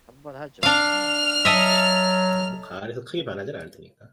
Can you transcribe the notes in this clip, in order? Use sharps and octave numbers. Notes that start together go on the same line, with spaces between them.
D4 F5 F6 F7
F#3 A4 D#5 E5